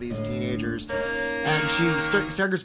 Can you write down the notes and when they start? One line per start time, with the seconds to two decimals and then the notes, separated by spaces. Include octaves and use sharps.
0.10 D2 A2 D#5
0.90 A#3 C#4 D#4
1.47 D#3